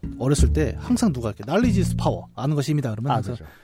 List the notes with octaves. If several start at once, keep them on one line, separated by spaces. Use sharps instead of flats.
C#4
D2 G#2
D#1 F3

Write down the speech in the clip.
어렸을 때 항상 누가 이렇게 knowledge power 아는 것이 힘이다 그러면 아, 그렇죠.